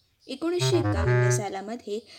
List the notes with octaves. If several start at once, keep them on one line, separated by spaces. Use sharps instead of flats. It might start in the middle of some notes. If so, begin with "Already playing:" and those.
C3
A#2
G#2
E2
B2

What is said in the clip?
एकोणीसशे एक्कावन्न सालामध्ये